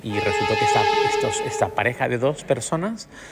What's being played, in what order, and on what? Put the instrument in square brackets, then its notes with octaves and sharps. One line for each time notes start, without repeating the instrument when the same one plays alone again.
[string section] G#4 A4